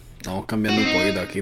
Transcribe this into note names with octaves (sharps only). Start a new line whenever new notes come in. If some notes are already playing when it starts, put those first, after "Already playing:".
F#4
C4
D#4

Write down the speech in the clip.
estamos cambiando un poquito aquí.